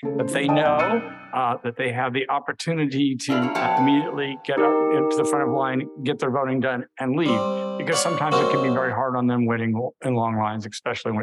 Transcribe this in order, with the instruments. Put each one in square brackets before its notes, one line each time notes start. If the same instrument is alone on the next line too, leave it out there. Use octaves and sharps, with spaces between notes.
[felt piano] C#3 A3 A4
C5
E3
D5 D#5 F5 G5 A5 D#6
B1 G6
E6 F#6 A6 C#7 D#7
[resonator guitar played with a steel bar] D4 E4 F4 A4 B4
A#3 C#4
F3 F#3 B3 G4 E5 A5
B4
[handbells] D#4 G4 A#4
[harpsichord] G3 C4
C#5 D5 F5 F#5 B5 C#6
F#3 A#3 C4 C#4 D#4 F#4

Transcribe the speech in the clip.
that they know uh, that they have the opportunity to uh, immediately get up into the front of line, get their voting done, and leave. Because sometimes it can be very hard on them waiting in long lines, especially when